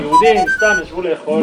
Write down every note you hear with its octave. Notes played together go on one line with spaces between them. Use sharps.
B5
F#5
F#5
G6
F#6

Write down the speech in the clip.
יהודים סתם ישבו לאכול.